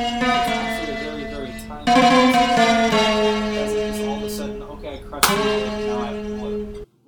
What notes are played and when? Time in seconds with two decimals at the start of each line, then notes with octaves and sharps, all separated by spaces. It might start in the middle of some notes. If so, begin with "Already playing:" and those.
Already playing: A#3
0.21 B3
0.34 A#3
0.47 A3
1.87 A#3
1.95 B3
2.02 A#3
2.10 B3
2.33 A#3
2.57 A3
2.92 G#3
5.28 G3
5.36 G#3